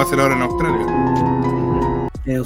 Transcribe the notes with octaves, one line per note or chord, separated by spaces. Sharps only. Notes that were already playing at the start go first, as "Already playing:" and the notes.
Already playing: F3 C6
F3
B5
F3
E2 A#5
G#5
C3
A5
E2
A#5
F3 B5
E2
A#5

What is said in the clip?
a hacer ahora en Australia. Eh,